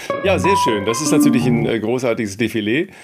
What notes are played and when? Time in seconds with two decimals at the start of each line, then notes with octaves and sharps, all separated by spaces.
0.10 C#5
0.24 F#2
0.44 B5
0.68 C5
0.89 C6
1.06 D4
1.23 A#3
1.41 D2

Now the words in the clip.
Ja, sehr schön. Das ist natürlich ein großartiges Defilé.